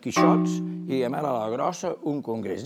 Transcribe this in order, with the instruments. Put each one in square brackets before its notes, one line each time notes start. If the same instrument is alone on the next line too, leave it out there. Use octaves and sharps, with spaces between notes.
[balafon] F3 D#4 F#4 E5 G5 C6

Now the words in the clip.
quixots i diem ara a la grossa un congrés